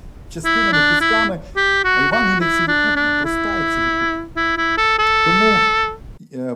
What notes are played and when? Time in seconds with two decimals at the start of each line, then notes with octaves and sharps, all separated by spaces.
0.45 E4
0.72 D4
1.01 E4
1.56 G4
1.84 F#4
2.12 F#4
2.40 E4
2.68 D4
2.96 D4
3.24 E4
4.36 E4
4.57 E4
4.77 A4
4.99 A4